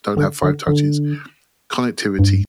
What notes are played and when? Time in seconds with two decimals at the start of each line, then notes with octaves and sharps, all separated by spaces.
0.17 D3
0.43 D3
0.67 D3
2.19 G2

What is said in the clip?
don't have five touches. Connectivity,